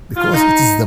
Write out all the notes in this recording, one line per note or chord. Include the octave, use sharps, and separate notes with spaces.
F4
D#4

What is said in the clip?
because it is the